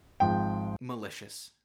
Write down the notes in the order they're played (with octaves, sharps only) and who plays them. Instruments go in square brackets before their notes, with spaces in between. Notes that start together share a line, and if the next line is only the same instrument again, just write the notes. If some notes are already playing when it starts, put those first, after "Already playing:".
[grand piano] G#1 G#2 F3 G5